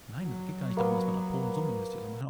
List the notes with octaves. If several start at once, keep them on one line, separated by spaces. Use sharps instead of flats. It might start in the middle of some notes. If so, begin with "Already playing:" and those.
F#3
A#3 B3